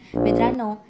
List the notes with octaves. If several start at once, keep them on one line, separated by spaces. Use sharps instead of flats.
A#1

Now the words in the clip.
मित्रांनो